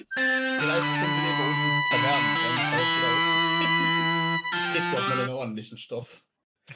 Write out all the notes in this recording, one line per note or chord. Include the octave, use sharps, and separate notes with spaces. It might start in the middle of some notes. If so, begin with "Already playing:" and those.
G6
C4 A6
G6
D3 F6
B5
A5
B5
D3
D3
E3
D3 F5
G5
A5
E3 B5
B5
F3 A5
G5
A5
G3 D6
E6